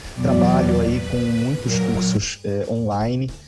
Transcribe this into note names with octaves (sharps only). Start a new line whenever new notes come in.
E2 B2 F#3 D5
B4
A#2 F#3 A#4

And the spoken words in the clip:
Trabalho aí com muitos cursos é, online